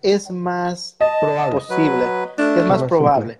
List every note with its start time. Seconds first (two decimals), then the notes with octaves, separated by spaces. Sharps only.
1.01 D#5 A5
1.70 F#3 B4
2.38 A3 D4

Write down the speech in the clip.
es más Probable. posible? que es más, probable.